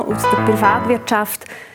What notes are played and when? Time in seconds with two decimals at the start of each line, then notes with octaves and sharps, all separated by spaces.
0.11 A1
0.24 B4 B5
0.38 A2
0.64 F#2 B4 B5